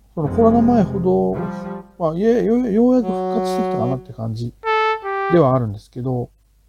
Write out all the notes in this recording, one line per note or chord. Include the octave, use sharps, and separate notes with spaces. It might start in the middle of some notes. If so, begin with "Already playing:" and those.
F1 C3 G#3
F3 G3
F#3
A4
G4